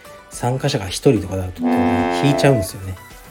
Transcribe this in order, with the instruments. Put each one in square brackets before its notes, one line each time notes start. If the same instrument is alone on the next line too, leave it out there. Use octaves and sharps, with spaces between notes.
[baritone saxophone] F2 [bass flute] B3
[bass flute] E5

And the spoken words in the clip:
参加者が1人とかだとね 引いちゃうんですよね